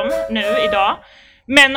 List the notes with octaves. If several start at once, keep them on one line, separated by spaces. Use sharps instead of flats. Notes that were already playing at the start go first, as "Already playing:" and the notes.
Already playing: C#5
E5
D#5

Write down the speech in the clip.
om nu idag. Men